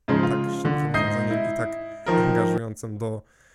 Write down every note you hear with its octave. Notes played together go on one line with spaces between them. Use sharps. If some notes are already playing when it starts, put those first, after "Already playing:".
G#2 C#3 F3 G#3
F4
D3
G#2 D#5 D#6 G6 C7
E4
D#3 F3 A#4